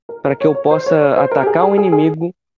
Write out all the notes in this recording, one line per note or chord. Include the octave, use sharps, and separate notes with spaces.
A#4
A#4
C#5
C#5
C5
C#5
C#5
C5
A#4
G4
G#4
G#4
G#4
G#4